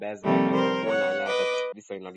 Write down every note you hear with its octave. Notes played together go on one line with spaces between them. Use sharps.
C3 D#3 F3 G3 A3 A#3
A#4 C5
C#5 F#5
B4 D#5 D6